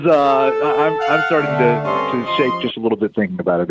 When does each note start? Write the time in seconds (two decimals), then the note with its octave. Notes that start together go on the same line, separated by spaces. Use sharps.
0.22 A4
1.00 F5 F#5
1.39 D3 A3
1.84 G2 C4 C#4 A4 D#5 C6
2.25 F3 D#5 C6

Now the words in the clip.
Uh, I'm I'm starting to to shake just a little bit thinking about it.